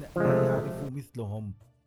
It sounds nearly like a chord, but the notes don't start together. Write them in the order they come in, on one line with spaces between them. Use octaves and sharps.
F3 G#3 C3 A3